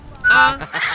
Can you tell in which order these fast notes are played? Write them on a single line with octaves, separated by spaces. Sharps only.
F#6 G6 D6 A5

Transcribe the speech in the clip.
啊，